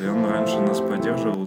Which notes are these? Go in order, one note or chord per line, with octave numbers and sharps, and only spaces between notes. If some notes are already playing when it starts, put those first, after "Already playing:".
E3 F3
A3
G4
C4
E3 A3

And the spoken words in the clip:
и он раньше нас поддерживал